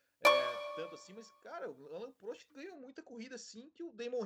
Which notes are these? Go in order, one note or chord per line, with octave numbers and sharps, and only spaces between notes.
D5 C#6